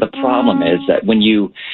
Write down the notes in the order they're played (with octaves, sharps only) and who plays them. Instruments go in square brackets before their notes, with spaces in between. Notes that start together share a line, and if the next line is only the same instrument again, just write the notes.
[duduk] C#4